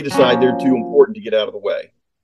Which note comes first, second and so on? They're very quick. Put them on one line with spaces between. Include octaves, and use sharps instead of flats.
F#3 C#4 A#3 F3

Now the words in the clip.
decide they're too important to get out of the way.